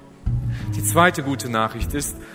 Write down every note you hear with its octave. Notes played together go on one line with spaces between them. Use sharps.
A#2
A2
G#2
E2